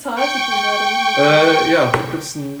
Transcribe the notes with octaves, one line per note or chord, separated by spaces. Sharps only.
G5 C#6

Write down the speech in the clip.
Zahlen zu tun hat. Äh, ja, gibt es einen